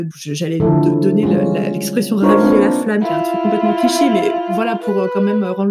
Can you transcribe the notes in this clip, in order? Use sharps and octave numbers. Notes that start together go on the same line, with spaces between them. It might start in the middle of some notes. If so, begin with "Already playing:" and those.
D3 F3 A3 E4 A4
G3 G#3 C#4 F4
D4 D#4 F4 A#4 C5 C#5
A#3 C4 D4 B4
E4 F4
B4